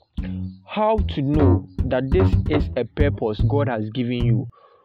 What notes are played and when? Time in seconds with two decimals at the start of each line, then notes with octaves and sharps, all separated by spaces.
0.18 F#2
0.98 E2
1.34 E2
1.39 F#2
1.79 E2
2.12 E2
2.19 F#2
2.33 G2
2.46 E2
2.53 F#2
2.60 E2
3.00 G2
3.39 A2
4.20 B2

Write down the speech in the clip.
how to know that this is a purpose God has given you,